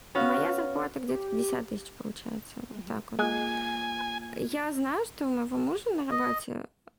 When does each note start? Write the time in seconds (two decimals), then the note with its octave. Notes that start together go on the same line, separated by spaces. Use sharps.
0.15 B3 C#4 F#4 F5
1.09 G4
3.19 G#3 A#3 F4 G#5
6.11 D#5